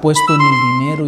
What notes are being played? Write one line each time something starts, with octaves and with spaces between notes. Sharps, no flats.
B5
E6
C6
C6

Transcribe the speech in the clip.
puesto en el dinero